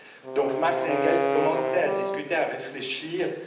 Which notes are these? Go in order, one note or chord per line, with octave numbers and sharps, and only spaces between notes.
C3
C#3
C3
G3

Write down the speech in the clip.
Donc, Max Engels commençait à discuter, à réfléchir